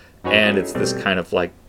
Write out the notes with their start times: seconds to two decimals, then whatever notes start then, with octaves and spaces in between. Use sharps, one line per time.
0.24 F#2 D#4 F#4 B4 C#5 G#5
0.44 A3 C#4 D#4 E4 F#4 G#4
0.75 B2 G3 A3 C4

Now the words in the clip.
and it's this kind of like